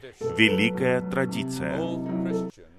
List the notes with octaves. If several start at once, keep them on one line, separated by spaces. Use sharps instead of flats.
B2 A4
B4
F#3 A4
B2
F#3
C3
F#3
E4
C3 D#4
D#4
F#3 E4
A4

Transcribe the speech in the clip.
Великая традиция.